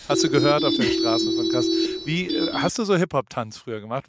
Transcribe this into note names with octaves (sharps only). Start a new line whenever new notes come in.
E4 F#4
D#4 F4
D4 E4
E4 F#4
D4 E4
C#4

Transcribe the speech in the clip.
Hast du gehört auf den Straßen von Kassel? Wie äh, hast du so Hip-Hop-Tanz früher gemacht?